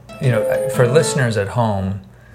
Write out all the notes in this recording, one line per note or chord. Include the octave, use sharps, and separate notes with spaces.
E5
C4 D4
G#4
B2 E3 A3
C#4 A4